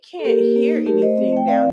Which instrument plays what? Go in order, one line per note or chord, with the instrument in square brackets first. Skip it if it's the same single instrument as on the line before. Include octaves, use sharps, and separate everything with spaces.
[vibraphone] A4
A#3 G4 A#4
A#3
A#3
D#4
A3 G4 A#4
A3 C5 D#5
C4
A3 G5
C4 D5 F5